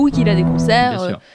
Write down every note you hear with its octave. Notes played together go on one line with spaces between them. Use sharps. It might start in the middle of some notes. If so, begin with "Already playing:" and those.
E3 B3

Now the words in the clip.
ou qu'il a des concerts, Bien euh, sûr.